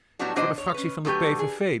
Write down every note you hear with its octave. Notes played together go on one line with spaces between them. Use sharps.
A2 F#3 G3 B3 D4 F#4
B2 F#3 D4 C5 D5 D#5
C#5
C#4 B4
D3 F#3 A3 G4 B4
G#4